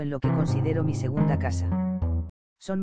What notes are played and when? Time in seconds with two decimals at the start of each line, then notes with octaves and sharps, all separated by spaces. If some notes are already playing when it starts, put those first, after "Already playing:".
0.24 C3 E3
0.48 G#2 C3
1.17 D#3 F#3 G#3
1.33 F2
1.72 F#3
2.02 E2